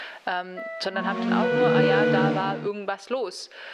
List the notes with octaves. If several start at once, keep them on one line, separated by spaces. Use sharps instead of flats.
E5
F#3 A3 A#3
D3 D#3 A#3 B4